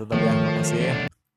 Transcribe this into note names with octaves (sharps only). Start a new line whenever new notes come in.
A2 D#3 F3
B2 D4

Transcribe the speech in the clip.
tetap ya makasih.